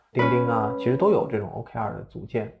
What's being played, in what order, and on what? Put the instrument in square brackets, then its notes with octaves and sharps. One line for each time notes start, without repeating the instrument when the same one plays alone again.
[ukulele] C#4 B4